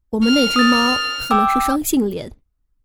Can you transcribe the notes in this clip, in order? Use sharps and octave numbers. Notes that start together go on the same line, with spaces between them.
F6
D#6 A6
G5 D6 E6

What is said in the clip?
我们那只猫可能是双性恋。